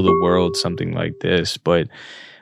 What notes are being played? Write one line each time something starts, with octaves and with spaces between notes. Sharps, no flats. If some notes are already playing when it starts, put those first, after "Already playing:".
G4